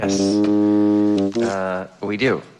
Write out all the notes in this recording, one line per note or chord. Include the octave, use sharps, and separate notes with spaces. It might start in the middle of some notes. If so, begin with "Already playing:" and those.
G2
G2
G#2
G#2
G2
A#2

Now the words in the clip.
Yes, uh, we do.